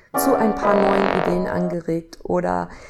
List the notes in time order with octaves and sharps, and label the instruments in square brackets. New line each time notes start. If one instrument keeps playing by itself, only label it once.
[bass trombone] E2 [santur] C#4 D5 F#5
[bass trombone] F#1 [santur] D#5 B5